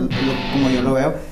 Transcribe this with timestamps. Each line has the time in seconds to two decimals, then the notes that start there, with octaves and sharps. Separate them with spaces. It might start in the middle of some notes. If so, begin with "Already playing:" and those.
0.11 G2 B2